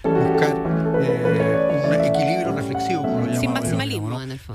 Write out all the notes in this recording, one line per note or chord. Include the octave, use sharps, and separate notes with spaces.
E3 G3 C#4 A4
F#4
G4
A4
E3 A3 C#4
A4
B4
B4
E3 A3 C#4 B4
C#5
D5
C#5
E3 A3 C#4 D5
E5
F#5
A2 G3 C#4
F#5
B2 F#3 A3 C#4 E5
E5
A2 E3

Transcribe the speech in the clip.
buscar eh, un equilibrio reflexivo, como lo llamamos. Sin maximalismo, en el fondo.